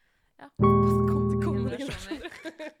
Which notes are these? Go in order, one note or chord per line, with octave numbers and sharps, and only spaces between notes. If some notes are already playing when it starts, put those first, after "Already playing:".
D#2 A#2 G#3 G4 C#6